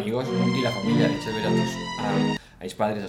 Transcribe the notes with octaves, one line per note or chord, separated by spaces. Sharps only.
B2 F#3 A#3 C6
D3 F3 A#3 D4 B5
A#5
C3 F3 A3 A#5
B5
D#3 G#3 B3 A#5